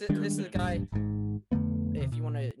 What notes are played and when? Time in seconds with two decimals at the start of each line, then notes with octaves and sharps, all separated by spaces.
0.09 D#3 G3 G#3 D4
0.55 D1 A#1 G2
0.92 G#1 G#2
1.52 F2 D3 A3 B3
1.98 D#2 C3
2.12 A#2